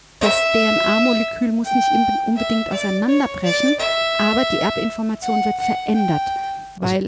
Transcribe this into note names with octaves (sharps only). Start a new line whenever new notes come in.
E5
G5
E5
D5
C#5
D5
E5
F#5
F#5
G5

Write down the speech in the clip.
das DNA-Molekül muss nicht unbedingt auseinanderbrechen, aber die Erbinformation wird verändert. Weil